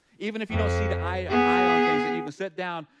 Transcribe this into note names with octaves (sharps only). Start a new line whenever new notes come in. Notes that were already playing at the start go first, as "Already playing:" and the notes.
F2
B3 G#4